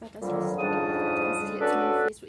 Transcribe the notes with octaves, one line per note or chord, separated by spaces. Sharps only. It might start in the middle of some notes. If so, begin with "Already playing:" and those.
F2 A#2 D3 D#3 F#3 G3
F2 G#2 C#3 G3 D4 D#6
C#4 D4 F#4 A4 B4 D5